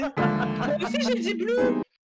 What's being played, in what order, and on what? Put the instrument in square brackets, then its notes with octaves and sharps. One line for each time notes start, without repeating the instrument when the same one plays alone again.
[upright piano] D#2 D3 F3 A3 D4 [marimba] G#3
[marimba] A#3
[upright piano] E3 G3 C4 D#4 G#4 [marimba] B3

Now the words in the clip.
Moi aussi, j'ai dit Blue.